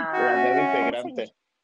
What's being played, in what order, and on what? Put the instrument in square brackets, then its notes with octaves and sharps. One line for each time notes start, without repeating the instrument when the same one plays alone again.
[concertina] F#4 [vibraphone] F#5
[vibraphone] E5
[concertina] C#4 [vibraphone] E5
[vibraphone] D#5
E5
[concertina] C#4 [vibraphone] E5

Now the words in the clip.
la nueva a- ¿cómo se integrante.